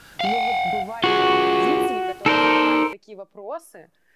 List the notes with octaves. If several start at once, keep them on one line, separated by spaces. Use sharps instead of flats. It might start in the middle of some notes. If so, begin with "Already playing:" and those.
F5 F#5
F4 F#4 G#4
D#4 A4 A#4 C5 D5